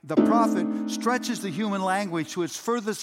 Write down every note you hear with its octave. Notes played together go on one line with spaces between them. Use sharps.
A3 C4 D4 D#4